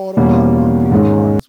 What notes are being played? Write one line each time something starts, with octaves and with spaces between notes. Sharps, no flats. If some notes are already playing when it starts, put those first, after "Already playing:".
E2 B2 G3 A#3 C#4
G#2 D#3 G#3 C#4